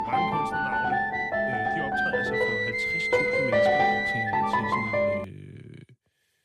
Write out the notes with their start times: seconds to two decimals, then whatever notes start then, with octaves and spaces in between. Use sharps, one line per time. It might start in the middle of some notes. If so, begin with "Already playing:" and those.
Already playing: A5
0.12 G5 C6
0.32 A5 D6
0.52 A5 F#6
0.72 A5 F#6
0.84 F#5
0.92 G5 A6
1.12 F#5 B6
1.32 E5 A6
1.53 F#5
1.66 G5
1.79 G5
1.92 F#5 G6
2.13 B4 A6
2.26 A4
2.32 B6
2.40 B4
2.73 C7
3.13 B4
3.33 C5
3.52 D5 B6
3.66 F#5
3.80 G5
4.26 A6
4.32 A5 B6
4.42 D6
4.53 B5 A6
4.63 B6
4.72 C6 C7
4.93 D5